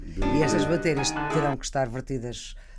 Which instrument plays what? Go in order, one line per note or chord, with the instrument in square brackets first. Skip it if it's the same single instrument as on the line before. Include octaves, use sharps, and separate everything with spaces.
[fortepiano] A2 [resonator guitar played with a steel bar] B3 C#4 D4
[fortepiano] G3 F#4 D#5
[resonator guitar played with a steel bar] D#3 [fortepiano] F#5 G#5
[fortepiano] D3 A5 F#6
[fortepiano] D3 G#4 [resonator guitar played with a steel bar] E4 E5